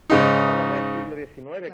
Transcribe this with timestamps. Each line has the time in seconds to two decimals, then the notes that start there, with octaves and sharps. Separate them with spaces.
0.10 G#2 C#3 D#4